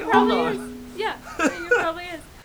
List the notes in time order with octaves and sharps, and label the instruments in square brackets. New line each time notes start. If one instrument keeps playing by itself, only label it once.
[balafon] B3 G#4 B5